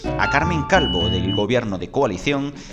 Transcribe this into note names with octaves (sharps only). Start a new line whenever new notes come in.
A#1 C#3 D#4 F#4
G4 A5 F6
E2 D3 A3 D6
C2 C4 F#7
D#2 A2
D4 F#7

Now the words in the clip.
a Carmen Calvo del gobierno de coalición